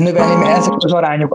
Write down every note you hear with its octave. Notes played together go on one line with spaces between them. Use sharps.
G#3 A#3 C#4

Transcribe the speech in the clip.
növelni, mert ezek az arányok,